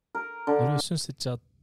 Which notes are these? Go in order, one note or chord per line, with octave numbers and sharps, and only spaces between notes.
A#4
D3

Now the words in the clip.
Når du syns ikke at